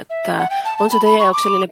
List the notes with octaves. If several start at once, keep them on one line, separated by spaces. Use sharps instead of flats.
E5
F#5
G5
A5
A5
B5
B5
C#6
D6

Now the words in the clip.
et äh, on see teie jaoks selline